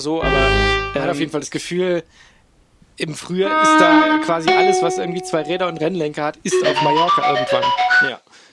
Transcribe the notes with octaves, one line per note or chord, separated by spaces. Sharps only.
G#1 G4
D#4
F#4
F#4
D#5
A#5
B5
D6
F#5
D#5
C#5
B5
F#5
F#6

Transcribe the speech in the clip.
so, aber ähm, man hat auf jeden Fall das Gefühl, im Frühjahr ist da quasi alles, was irgendwie zwei Räder und Rennlenker hat, ist auf mhm. Mallorca irgendwann. Ja.